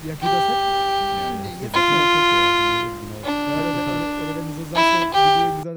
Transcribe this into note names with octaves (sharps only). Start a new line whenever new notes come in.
G4
F4
D4
E4
G4